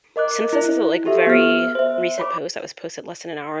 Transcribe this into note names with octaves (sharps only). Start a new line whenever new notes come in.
A#4 D#5 D6 F#6
E4
F#4 G4 A4 E5
B3 E5 F6
C5 E5
C#5 B5 D6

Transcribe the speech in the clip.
Since this is a like very recent post that was posted less than an hour